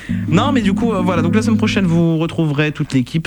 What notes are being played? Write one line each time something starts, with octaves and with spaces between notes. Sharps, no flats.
G#2 F#3 A#3
A#3 D4
G#1
G#3 B3
G#1 G#3 B3
F#3 A#3
G#2
A#3 D4
G#2 G#3 B3
G#2
G#1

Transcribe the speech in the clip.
Non, mais du coup, euh, voilà. Donc la semaine prochaine, vous retrouverez toute l'équipe.